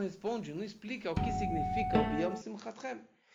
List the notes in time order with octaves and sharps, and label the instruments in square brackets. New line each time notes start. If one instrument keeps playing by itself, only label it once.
[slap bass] D1 F#2 G#3 [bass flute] F#5
[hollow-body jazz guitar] A3